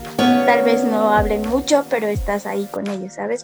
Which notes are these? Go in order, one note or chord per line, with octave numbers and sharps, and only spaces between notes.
B3 C#4 C#5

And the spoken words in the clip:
tal vez no hablen mucho, pero estás ahí con ellos, ¿sabes?